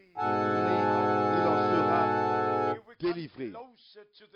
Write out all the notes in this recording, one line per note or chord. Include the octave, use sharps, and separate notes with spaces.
G#2 B2 A4 F#5 G#5 A5